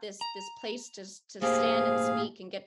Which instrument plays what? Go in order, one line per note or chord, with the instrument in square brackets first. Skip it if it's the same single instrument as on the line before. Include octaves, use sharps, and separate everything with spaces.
[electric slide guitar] A#5
[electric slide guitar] A2 A#3 G4 [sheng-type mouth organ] G#4 F5 [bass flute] C5